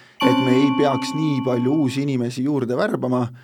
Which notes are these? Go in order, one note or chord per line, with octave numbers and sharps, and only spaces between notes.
C4 C#4 A5 C#6 D7 F#7